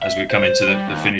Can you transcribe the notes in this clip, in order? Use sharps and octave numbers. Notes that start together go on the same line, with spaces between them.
E5
C5
G3
D#2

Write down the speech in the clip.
as we come into the, the